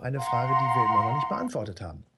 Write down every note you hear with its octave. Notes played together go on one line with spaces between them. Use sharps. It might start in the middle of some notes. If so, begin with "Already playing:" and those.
F5 F#5 A#5 C6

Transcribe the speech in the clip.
eine Frage, die wir immer noch nicht beantwortet haben.